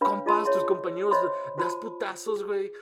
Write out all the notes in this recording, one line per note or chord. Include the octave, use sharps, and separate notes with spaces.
D4 B4 C#5 F5 B5
F4 G#4 D#5 A5 B5 C6
C#5 E5 C6
C5 C#5 D#5 E5 B5 C6
F4 F#4 C5 A5 B5
G#4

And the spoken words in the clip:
compas, tus compañeros, das putazos, güey.